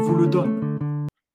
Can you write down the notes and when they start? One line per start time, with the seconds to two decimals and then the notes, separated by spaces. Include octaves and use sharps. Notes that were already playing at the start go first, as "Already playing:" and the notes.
Already playing: A3 A4
0.09 D3
0.26 C#4
0.44 A3
0.62 D3
0.81 D3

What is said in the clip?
vous le donne.